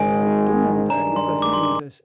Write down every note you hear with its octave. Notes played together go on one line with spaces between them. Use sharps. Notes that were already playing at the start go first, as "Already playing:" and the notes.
Already playing: G#1 G#2 D#3 G#3 G#5
G2 D#3 G#3 D4 A#5
C6
D6
C6
D6